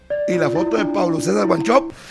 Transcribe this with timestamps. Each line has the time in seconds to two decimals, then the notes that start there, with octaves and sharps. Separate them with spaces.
0.10 D5
0.33 F4
0.55 E4
0.77 D4
1.44 E4